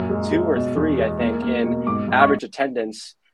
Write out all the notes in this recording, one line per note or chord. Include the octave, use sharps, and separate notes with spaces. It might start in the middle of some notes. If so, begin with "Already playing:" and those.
Already playing: F#2 A#2
G#3
G#3
B2
E2
G#3
A#3
A#3
B2
G#2 D6
G#2
C#6